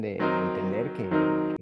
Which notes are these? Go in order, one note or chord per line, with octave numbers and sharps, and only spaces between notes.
D#3 F#3 C4 D#4 A#4
D#3 F#3 C4 D#4 A#4